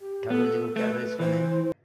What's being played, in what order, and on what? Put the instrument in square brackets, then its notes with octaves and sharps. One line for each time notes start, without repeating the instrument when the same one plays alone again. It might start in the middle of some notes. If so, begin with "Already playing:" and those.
Already playing: [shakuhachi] G4
[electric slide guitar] B3 [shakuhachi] A4
[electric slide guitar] A3 [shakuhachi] B4
[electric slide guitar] E3 [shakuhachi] C5